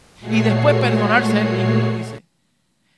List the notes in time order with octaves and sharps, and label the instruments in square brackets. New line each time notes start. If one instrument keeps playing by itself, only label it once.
[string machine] A#2 G#3 A3 F#4 C#5 C7